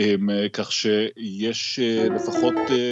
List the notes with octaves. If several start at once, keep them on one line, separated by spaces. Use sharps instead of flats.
F#3
F4
E4
A4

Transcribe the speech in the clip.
כך שיש לפחות